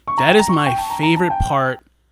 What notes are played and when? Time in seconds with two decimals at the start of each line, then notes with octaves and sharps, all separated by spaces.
0.08 C#6
0.18 A#5
0.29 G5
0.39 A#5
0.49 C#6
0.66 G5
0.78 A5
0.90 A#5
1.03 A#5
1.17 A5
1.30 G5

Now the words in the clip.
That is my favorite part